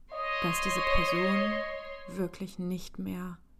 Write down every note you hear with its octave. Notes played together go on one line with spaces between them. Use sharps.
C#5 D#5 C6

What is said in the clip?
dass diese Person wirklich nicht mehr